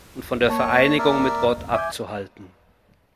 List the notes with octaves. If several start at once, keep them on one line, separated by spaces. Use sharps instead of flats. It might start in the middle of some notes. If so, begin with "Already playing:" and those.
A#3 C#5 A5
A#4 D5 E5
E5 G#5 D6 G6